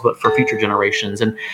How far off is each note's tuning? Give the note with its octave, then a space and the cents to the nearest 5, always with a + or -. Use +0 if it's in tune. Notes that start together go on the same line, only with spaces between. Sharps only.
A4 -20 F#5 +40 A#5 -45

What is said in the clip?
but for future generations. And